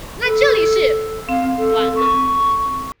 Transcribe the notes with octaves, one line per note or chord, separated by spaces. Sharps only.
A4
C4 F5
A4
C#6